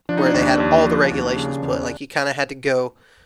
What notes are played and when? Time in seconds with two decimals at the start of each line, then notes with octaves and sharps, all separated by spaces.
0.09 F3 D4
0.17 D#4
0.26 D4
0.34 D#2
0.60 D#2
0.85 F3
1.11 D#2
1.36 C#3
1.62 E2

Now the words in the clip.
where they had all the regulations put. Like you kind of had to go